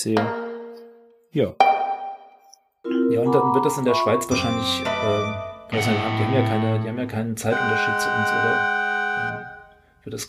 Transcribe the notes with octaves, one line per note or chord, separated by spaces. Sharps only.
A#3
G5
C4 E4 F4 A#4
A#4
F#5 G#5 A#5 B5 D6
F4 E5 G#5 B5 C#6
F#2 C4 D6
A3 B4 D#5 E5
A2 F#5
G#3 F#5 G5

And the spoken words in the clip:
sehe. Ja, Ja, und dann wird das in der Schweiz wahrscheinlich, ähm, weiß nicht, die haben, die haben ja keine, die haben ja keinen Zeitunterschied zu uns, oder? Ähm, wird das